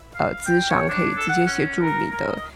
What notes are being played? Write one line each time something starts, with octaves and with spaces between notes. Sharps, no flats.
F5
G5
C#5
D4
A4
F#5
C#4
A#4
A#4
D#5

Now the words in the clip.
呃资商，可以直接协助你的。